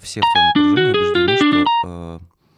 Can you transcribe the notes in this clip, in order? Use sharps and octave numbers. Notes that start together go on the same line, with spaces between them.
A#5
G#5
D4
F#4
G#4
F4
G4
D4
D4
A#5